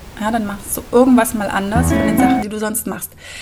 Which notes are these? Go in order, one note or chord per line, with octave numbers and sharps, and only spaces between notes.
E2
A3 C#4 E4
C4 F#5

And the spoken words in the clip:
Ja, dann machst du irgendwas mal anders von den Sachen, die du sonst machst.